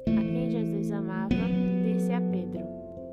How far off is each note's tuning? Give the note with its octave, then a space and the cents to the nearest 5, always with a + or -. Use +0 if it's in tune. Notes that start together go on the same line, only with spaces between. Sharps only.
E3 +10 A3 +0
F#3 -25 B3 +0